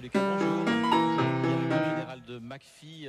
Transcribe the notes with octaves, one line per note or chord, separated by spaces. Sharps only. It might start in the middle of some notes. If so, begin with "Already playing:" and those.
G3
E3
A#3
B5
E3 A#5
C3
E3
D#3